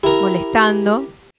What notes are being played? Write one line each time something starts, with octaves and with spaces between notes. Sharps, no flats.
E4 G4 A#4